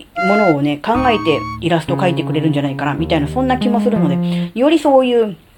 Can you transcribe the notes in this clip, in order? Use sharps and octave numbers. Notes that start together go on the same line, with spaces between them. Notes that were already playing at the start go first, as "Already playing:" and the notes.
F5
D2 A2 D#4 C#6
C#3
D#2
G#3
F3